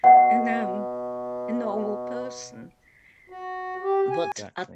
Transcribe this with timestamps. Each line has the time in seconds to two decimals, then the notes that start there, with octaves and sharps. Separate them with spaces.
0.04 B2 F#5
3.30 F#4
3.82 G4
4.11 G#5